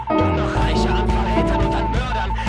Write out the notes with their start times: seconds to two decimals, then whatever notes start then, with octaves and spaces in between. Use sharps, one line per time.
0.09 A#2 G3 D#4
0.73 A#2 F#3 A3
1.36 F2 D3 G3 E4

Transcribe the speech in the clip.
Und noch reicher an Verrätern und an Mördern.